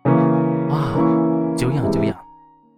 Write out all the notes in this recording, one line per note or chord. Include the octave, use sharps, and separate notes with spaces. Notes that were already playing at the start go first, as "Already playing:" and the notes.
C#3 E3 A#3 C#4
E3 A#3 C#4 E4
C3 E3 G#3 E4